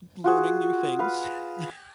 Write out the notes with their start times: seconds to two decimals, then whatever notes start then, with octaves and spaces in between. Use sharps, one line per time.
0.24 F4 F#4 G#4
0.99 B4 F5